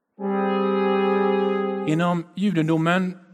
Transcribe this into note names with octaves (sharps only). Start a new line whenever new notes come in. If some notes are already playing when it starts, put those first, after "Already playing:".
G3 C4 G4 G#4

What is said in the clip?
Inom judendomen